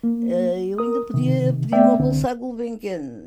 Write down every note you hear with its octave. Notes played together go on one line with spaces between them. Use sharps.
A#3
A#4 D#6
C3 D#3
A3 B3 C4 D5 E5 G5
C2 D3 C4